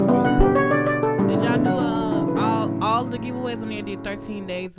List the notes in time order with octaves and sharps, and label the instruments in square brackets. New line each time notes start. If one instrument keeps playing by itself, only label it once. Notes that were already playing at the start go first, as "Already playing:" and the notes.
Already playing: [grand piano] C#3 E3 [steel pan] G3
[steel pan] B3
[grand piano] B2 D3 [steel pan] F#5
[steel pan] G4
C#5
[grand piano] B2 D3 [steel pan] D5
[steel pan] D5
A4
[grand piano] A2 C#3 [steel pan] G3
[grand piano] B2 D3
[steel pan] E4
[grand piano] C#3 E3
[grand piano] B2 D3 [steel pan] B3
[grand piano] D3 F#3 [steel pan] F#5
[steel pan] D4
D4
[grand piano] D3
[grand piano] C#3 E3 [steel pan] E4
[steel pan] B4
[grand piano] A2 C#3
[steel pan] F#5